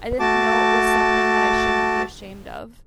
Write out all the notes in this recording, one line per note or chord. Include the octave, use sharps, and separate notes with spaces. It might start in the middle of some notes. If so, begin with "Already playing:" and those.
A3 F#4 A5 D6